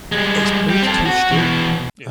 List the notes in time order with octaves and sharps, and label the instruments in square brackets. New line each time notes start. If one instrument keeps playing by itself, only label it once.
[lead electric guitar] G3 G#3
G3
C4 A4
F#4
B2 E3